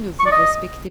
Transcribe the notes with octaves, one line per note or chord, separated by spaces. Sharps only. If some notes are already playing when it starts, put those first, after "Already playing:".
C#6
D5
D#5